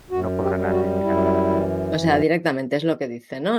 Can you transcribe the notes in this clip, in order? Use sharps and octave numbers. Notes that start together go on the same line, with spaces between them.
F#2 F#4
G4
G3
F#4
F#2 E4
E3
F#2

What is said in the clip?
no podrán asistir a clase. O sea, directamente es lo que dice, ¿no?